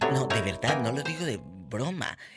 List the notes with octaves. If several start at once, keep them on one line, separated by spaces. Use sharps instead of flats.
A2 C3 F#3 B3 D4 C#5
D#4 E4 A#4 C#5
E3 A#3 B3 A#4 G5 G#5
C5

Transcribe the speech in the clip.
No, de verdad, no lo digo de broma.